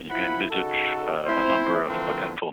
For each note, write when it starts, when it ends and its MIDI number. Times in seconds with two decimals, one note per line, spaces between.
0.11 0.44 42
0.11 0.44 53
0.11 0.44 64
0.11 0.44 78
0.11 0.44 83
0.51 1.13 49
0.51 1.13 63
0.51 1.13 66
0.51 1.13 69
1.27 1.78 57
1.27 1.78 60
1.27 1.78 64
1.27 1.78 72
1.87 2.33 50
1.87 2.33 52
1.87 2.33 53
1.87 2.33 57
1.87 2.33 60
1.87 2.33 70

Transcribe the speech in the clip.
you can envisage a number of potential